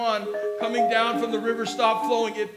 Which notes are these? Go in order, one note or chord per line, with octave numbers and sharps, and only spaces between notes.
B4
G#4
D#5
G#4
D#4 E5
G#4 F5
B4
D4
D4
G4
D4 F#5
B4 A5
D4 A5
D#4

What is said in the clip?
on, coming down from the river stopped flowing. It